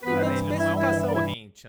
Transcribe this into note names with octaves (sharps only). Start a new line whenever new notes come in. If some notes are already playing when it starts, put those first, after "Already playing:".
G2 E3 G3 B3 C4 B4
C4 C5
E4 E5
E4 E5
E5
D5
E4 E5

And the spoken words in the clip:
tem bacana, tanta ele não é um especificação. concorrente,